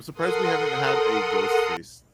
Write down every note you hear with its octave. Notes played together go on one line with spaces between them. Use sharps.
A4 A#4 F#5 C6 D#6